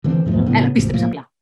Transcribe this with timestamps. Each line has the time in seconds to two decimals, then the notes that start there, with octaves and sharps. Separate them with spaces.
0.04 D3 E3 A#3 C4
0.26 E2 G#2 F3 A3
0.46 A2 C#3 B3
0.77 E1 A1 C3
0.93 A2 F3 A#3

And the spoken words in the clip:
Mm. Έλα, πίστεψε απλά.